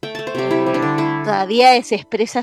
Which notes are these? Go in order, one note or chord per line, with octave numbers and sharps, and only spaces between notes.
A3 G5
A3 A5
C5
C3 G4
G3 E4
G3
D4
D3
A3 E4